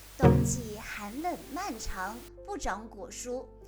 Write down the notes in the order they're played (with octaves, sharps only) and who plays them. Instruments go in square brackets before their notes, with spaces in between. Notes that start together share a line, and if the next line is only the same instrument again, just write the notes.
[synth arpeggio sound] D#2 A#2 C#3 F#3 A#3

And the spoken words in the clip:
冬季寒冷漫长，不长果蔬，